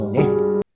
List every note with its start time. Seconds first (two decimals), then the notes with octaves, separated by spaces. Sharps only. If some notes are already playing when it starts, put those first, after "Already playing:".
Already playing: G2 G#3
0.17 G2 F#4 G#4